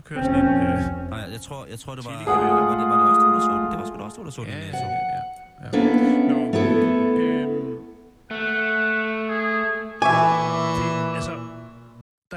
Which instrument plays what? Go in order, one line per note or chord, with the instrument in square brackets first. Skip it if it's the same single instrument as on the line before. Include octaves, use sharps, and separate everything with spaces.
[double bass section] F1 C#4 [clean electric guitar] C4
[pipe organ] G#3 A3 F4 [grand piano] G#4 F#5 [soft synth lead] D#6
[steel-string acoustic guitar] F#5
A#3 B3 C#4 D4 E4 A4
A3 B3 E4 A4
[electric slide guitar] A3 [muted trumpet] F#5
[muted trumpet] G#4
[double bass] A#2 [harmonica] E3 [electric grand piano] E5 C#6 D6 [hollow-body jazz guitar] G#5